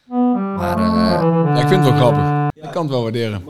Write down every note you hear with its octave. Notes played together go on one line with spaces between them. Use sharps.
B3
G3
F3
A3
A3
F3
E3
E3
D3
D3